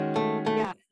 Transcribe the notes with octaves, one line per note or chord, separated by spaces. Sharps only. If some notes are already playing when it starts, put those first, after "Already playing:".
Already playing: D#3 G#3 C#4 F#4
A3
A3